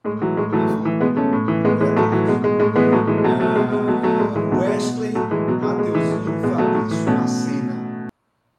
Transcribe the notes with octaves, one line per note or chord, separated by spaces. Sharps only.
A2 G#3
E3 F#3
A2 G#3
E3 F#3 A3
A2
E3
B2 G#3 B3
A3 C#4
A2
E3
A2 G#3 B3
E3 G#3
A2 F#3 A3
E3 F#3
B2 G#3
G#3
A2 G#3
E3 G#3 B3
A2 F#3 A3
E3 G#3
G#3
B2 F#3 A3
F#3 A3
B2 G#3
G#3
B2 F#3 A3
F#3 A3
A2 G#3
E3 G#3
B2 F#3 A3
G#3
B2
A2 F#3 A3
E3 G#3
B2 F#3
G#3
A2 G#3
E3
A2
E3
B2 G#3
F#3 A3
A2
E3
B2 A3 C#4